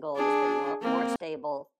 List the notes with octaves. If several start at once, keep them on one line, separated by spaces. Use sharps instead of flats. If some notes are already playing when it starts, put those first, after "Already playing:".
D4 G#4
A#3 C4